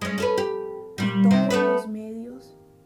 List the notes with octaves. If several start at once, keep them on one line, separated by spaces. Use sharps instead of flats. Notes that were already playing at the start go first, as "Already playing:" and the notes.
G#3 C#4
C#4 A4 B4
G4
A#2 G3
C3 D#3 C4
A3 B3 B4